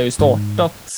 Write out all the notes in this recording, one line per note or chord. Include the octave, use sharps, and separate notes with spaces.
G#2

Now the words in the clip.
jag ju startat